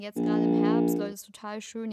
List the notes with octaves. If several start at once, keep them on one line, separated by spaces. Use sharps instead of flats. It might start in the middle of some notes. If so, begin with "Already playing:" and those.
A#1